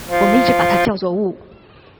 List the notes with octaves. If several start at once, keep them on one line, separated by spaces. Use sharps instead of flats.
F3